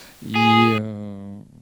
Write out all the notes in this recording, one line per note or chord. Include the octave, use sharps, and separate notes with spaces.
G#4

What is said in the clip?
и э,